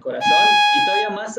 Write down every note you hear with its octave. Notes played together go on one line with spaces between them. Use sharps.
G#5